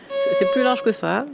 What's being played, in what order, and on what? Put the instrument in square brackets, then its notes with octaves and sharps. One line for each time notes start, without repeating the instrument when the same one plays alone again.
[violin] C#5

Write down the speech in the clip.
c'est plus large que ça.